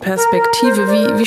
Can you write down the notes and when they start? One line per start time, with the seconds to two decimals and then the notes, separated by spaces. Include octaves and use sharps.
0.16 A#4
0.39 A#4
0.63 C5
0.87 D5
1.02 A#4